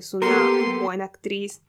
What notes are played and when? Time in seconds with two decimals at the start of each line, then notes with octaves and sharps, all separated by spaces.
0.22 A#3 B3 G4 A4 A#4 C6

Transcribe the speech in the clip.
es una buena actriz.